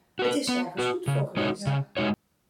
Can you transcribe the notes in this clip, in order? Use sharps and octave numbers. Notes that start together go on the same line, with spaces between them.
F#4 B4
B3
F#4 B4
C#3
G#3 D#4 F#4 C#5
C#3
G#3 D#4 F#4 C#5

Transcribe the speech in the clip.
het is ergens goed voor geweest. Ja.